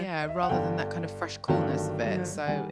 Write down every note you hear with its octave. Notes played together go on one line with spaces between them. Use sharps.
D#5
E5
F5
F#5
G1 G2 D3 F5 G5
G1 G2 D#3 F#3 A3 F5 G5
D#3 G3 F#5 G#5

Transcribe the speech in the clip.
Yeah, rather than that kind of fresh coolness of it. Yeah. So